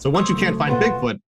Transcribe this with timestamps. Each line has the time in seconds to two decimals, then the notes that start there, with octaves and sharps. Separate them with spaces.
0.14 C5 C#5 D#6 E6
0.30 C#3 F#3 A3
0.67 F4 F#4 B4 C5 F#5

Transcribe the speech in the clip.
So once you can't find Bigfoot,